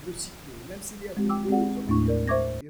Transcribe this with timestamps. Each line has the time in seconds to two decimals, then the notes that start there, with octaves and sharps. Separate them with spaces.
1.17 G#3 C4 G4
1.30 G5 D6 E6
1.49 G#3 C4 G4 G#4 D5 F#5
1.87 D#2 A2 A3 D4 E4 C#6
2.08 A#4 D5
2.28 C5 E5 C#6 D6 G#6 A#6